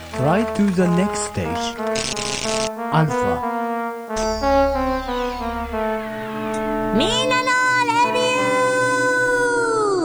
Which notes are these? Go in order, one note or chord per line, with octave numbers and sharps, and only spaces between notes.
A3
G#3
A#3
A3
G#3
A3
A#3
B3
A#3
A3
C#4
C4
B3
A#3
A3
A3
A3
G3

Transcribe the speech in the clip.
?Try to the next stage. アルファ。みんなのレビ